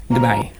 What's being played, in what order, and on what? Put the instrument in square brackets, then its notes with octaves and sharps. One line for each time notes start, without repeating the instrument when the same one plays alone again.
[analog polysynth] D3 F3 [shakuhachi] A#5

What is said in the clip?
Erbij.